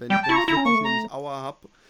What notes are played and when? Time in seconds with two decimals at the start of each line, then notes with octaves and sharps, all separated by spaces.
0.10 G3 G5
0.24 A5
0.29 E4 C#6
0.35 F4 A#5
0.47 E4 A#5
0.57 C#4
0.65 A#3 C#6
0.75 A3
0.85 A#5